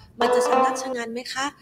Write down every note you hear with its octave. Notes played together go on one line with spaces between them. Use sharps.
A3
B3
D4
C4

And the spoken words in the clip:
มันจะชะงักชะงันไหมคะ